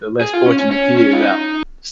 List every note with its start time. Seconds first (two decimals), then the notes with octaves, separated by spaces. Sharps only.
0.21 G#4
0.33 F4
0.46 C#4
0.59 C#4
0.71 C#4
0.97 C#4
1.13 F4
1.22 D#4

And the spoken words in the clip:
less fortunate kids out. Let's